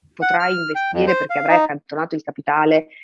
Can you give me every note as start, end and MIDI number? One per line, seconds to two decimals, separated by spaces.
0.22 0.36 78
0.40 0.72 89
0.75 0.91 79
0.94 1.07 41
1.07 1.24 72
1.30 1.47 77
1.49 1.65 63